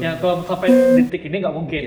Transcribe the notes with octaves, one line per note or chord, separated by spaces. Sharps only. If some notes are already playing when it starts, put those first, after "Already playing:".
B3 C5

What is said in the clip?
Ya kalau sampai detik ini nggak mungkin.